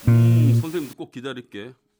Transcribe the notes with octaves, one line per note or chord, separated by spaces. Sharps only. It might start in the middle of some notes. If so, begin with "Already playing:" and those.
A#2